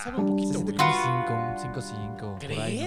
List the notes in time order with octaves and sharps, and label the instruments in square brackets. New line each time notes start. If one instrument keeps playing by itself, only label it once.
[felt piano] G3 D4
[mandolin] F4 F#4 B4